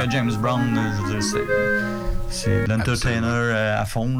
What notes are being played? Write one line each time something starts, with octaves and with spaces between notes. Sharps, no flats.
F#3 C4
C#3
C4
C#3 C#4
C#3 C#4
F#3 C#4
C4 D#4
F#3
G#3 C#4 F4
G#3 D#4 F#4
G#3 F4 G#4
G#3 G#4 C5
G#3
A#2
F#3
A#2
F#3
A#2 A#4 C#5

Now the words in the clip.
fait James Brown. là. Je veux dire, c'est c'est l'entertainer euh, à fond.